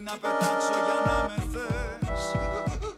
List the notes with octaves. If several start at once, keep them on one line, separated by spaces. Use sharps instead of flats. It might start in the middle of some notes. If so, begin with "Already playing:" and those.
C#4 D4 A#4 D5 D#5
E3 G3
E3 G3 E5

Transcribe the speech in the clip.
να πετάξω για να με θες